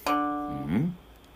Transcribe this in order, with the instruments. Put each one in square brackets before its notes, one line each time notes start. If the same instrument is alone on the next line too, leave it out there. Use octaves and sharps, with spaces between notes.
[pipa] D3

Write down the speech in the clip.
ん？